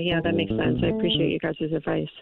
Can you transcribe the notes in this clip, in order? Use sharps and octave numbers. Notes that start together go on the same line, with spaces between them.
E3
G2
A2
B2
B1
A3
D3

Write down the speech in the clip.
Yeah, that makes sense. I appreciate you guys' advice.